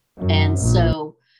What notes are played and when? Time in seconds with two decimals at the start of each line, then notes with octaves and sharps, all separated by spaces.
0.18 F#2
0.60 A#1